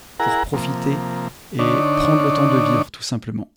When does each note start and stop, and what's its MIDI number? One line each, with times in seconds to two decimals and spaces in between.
0.20 0.43 64
0.20 0.43 68
0.20 0.43 70
0.20 0.43 78
0.20 0.43 82
0.53 1.28 48
0.53 1.28 53
0.53 1.28 58
1.59 2.82 50
1.59 2.82 62
1.59 2.82 63
1.59 2.82 73
1.59 2.82 74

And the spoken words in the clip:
pour profiter et prendre le temps de vivre, tout simplement.